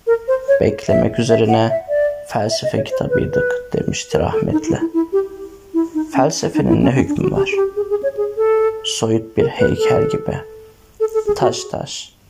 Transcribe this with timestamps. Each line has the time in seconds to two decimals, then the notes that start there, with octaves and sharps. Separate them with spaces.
0.07 A#4
0.28 C5
0.48 C#5
0.88 E5
1.29 E5
1.49 F#5
1.70 E5
1.89 D5
2.50 E5
2.64 D#5
2.77 C#5
2.90 C5
3.10 B4
3.31 B4
4.12 A#4
4.33 A4
4.52 D#4
4.66 E4
4.80 E4
4.93 E4
5.13 G4
5.74 E4
5.94 D#4
6.14 C#4
6.54 D#4
6.68 E4
6.82 C#4
6.95 C#4
7.08 D4
7.22 F#4
7.36 G4
7.52 G#4
7.56 G4
7.76 G#4
7.90 G#4
8.03 C#5
8.17 G#4
8.37 A4
9.39 A#4
9.59 B4
9.78 A4
11.00 A4
11.14 A4
11.27 G#4
11.41 F#4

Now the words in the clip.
Beklemek üzerine felsefe kitabıydık demişti rahmetli. Felsefenin ne hükmü var? Soyut bir heykel gibi. Taş taş,